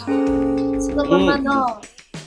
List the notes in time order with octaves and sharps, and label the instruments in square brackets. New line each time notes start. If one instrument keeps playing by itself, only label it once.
[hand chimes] C#4 G#4 A4 C5